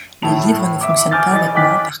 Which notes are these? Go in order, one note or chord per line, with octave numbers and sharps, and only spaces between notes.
A2 E4 A5 F7
E5 D6
G#5 D6 F6 G6 A6
E3 D#5 A6
G5 G#5 D6 F#6 B6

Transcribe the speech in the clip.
Les livres ne fonctionnent pas avec moi,